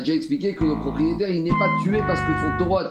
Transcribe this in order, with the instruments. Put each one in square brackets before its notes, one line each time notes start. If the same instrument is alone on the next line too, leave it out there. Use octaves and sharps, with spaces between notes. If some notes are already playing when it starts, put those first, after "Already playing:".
[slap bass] A1
[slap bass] D#3 G#3 B3 [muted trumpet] C6
[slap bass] G1 D2 G2 [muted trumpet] F#4